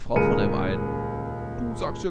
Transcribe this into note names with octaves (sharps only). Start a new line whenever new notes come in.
D#1 C#2 G#4 A#4 C#7 D#7